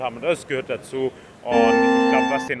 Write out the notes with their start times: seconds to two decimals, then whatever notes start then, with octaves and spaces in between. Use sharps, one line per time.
1.51 A#3 C4 A5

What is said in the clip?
haben. Und das gehört dazu. Und ich glaube, was den